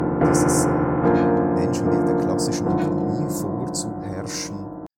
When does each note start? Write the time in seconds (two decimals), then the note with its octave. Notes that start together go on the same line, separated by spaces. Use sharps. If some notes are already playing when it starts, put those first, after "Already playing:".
Already playing: F1 D#2 D3 F3
0.20 F1 D#2 D3 F3
1.03 F#2 D3 F3 A#3
1.85 F#2 D3 F3 A#3
2.66 G#1 F#2 D3 F3